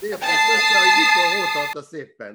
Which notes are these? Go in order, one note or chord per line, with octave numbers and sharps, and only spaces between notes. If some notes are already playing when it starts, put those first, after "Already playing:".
A5 D#6 C7